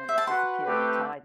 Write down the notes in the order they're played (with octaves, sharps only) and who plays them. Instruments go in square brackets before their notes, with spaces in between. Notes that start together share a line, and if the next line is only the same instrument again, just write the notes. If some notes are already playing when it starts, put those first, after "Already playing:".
Already playing: [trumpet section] C5
[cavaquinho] E5
A5
[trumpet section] F#4 B4 F#5 [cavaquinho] C6
[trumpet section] A3 C4 G4 B4